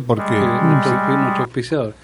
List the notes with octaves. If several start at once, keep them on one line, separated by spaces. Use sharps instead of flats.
G3 G#3